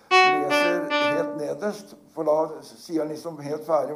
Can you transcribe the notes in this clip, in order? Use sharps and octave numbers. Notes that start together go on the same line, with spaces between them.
F#4
D4
D4